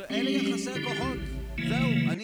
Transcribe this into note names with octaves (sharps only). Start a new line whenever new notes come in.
F#3 G#3 C4 C#4 G4
D3 F3 G3 E4 G4
D2 C#3 C4
A1
C#3 E3 F#3 A3 A#3 E4